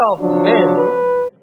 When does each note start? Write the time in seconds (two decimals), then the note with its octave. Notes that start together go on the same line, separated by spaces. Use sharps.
0.19 F3 F#3 D4
0.77 B4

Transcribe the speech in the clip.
of men